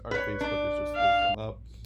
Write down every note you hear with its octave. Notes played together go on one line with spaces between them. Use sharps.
B4 C#5
D4
F5